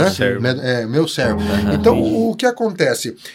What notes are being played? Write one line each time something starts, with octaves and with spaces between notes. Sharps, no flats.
E2 G#2 G#3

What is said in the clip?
né? Servo. É, meu servo. Uhum, então, o que acontece?